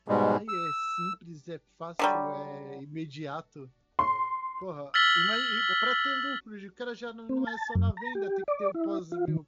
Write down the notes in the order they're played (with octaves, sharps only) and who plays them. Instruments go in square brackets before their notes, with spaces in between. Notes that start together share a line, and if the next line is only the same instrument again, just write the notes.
[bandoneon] G#2 B2 G3 G#3
E6
[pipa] D3 F#3 G3
[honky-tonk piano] C6
[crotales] E6 F6 A6 B6 F#7 G7
[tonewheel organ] C4
A5
F#2
A#5
G4
D5
E4
F4
D#3